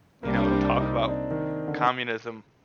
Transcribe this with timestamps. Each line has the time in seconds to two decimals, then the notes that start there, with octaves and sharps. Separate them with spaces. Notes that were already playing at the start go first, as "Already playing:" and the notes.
0.23 C2 C3 G3 A#3 D4
0.51 C4
0.80 D#4
1.09 D4
1.31 D#3
1.68 D3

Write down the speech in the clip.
you know, talk about communism,